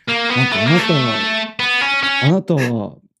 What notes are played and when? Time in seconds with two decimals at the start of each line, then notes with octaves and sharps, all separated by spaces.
0.09 A#3
0.30 B3
0.52 A3
0.66 A#3
0.79 A3
1.59 B3
1.81 C#4
2.03 C#4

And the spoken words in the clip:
なんかあなたはああなたは